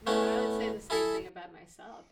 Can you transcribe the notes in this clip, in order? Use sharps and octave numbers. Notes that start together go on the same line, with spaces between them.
A3 B3 C#4 E4
E4 G#4 A4 E5